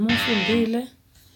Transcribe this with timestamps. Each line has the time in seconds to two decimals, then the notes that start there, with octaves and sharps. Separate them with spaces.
0.10 G2